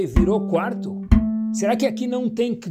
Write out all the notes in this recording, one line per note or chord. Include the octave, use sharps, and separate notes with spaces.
G3
A3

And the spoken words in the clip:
e virou quarto? Será que aqui não tem que